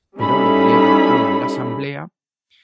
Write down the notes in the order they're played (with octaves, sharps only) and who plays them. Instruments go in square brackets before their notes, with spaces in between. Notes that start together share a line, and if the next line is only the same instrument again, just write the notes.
[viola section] G3 C#4 D#4 E4 A4 B5